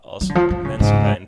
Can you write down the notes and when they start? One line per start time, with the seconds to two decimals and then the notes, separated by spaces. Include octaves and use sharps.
0.21 F#3
0.29 D3
0.35 F3
0.50 F3
0.64 C#3
0.80 G#2 C#3